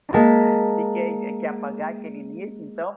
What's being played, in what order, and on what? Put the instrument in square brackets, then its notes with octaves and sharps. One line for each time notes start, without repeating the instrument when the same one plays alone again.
[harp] G#3 A#3 A5 B6